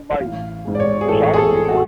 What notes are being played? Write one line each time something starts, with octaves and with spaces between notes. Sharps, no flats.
A1 F5
G#2 G#3
D5
C#5
G#4
A1 A4
G#4
A4
G#2 G#3
F#4